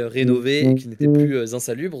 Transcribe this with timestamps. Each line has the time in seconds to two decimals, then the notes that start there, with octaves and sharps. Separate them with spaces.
0.22 B2
0.61 C3
1.00 D3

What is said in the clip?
rénové et qu'il n'était plus insalubre.